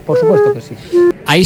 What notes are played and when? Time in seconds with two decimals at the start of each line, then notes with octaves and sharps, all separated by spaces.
0.11 B4
0.23 A4
0.33 G#4
0.93 F4